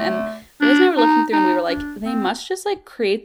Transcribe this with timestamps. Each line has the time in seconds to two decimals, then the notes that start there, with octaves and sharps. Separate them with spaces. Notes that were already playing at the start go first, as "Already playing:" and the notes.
Already playing: A3
0.61 D4
0.97 D#4
1.33 D#4
1.69 D4
2.05 C4